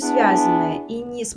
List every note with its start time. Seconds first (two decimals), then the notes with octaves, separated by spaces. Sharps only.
0.02 E2 E3 B3 D4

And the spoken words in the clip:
связанное и не с